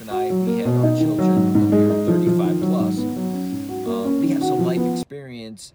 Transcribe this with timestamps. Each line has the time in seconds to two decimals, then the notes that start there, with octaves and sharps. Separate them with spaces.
0.11 F#4
0.30 F#3
0.47 A#3
0.65 B2
0.83 D#4
1.00 D#3
1.19 F#3
1.36 G#2
1.55 G#2
1.72 G#3
1.90 D#4
2.08 F3
2.27 F3
2.44 D#3
2.62 F#3
2.80 G#2
2.97 B3
3.16 F#3
3.33 C#4
3.52 G#2
3.69 F#4
3.86 A#3
4.05 C#4
4.23 D#3
4.41 F#4
4.59 F3
4.77 B3